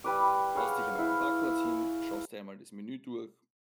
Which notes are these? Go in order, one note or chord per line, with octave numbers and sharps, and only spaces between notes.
G3 B4 D6
G#4 C#5 F5 F#5
E4 F5